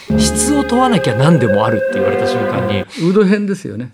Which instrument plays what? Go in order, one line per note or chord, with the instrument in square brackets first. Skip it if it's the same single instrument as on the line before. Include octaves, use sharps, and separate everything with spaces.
[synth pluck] D2 [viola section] G#4 [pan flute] C5
[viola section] G3 B3 F4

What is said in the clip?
質を問わなきゃ何でもあるって言われた瞬間に、ウード編ですよね。